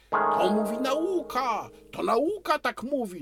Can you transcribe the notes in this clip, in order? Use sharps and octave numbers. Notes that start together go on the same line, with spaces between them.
D#3 G#3 A3 C#4 G#4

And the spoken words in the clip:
to mówi nauka, to nauka tak mówi.